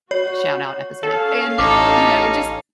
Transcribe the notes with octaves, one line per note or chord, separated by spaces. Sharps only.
F#4 C#5
C#4 A4 F5
A1 D#4 A4 D6